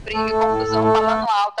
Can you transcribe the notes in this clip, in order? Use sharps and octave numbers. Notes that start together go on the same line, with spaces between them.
A3 A4
A3
A2
A2
A3 A4
A3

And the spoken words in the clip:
briga, confusão, falando alto.